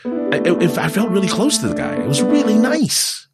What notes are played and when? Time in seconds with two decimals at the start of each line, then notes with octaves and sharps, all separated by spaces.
0.05 B3
0.11 E4
0.15 D4
0.26 G3
0.37 A3
0.48 B3
0.58 A3
0.68 A3
1.00 A3
1.33 A3
1.49 A3
1.65 D4
1.81 A3
1.96 B3
2.07 D4
2.18 B3
2.29 A3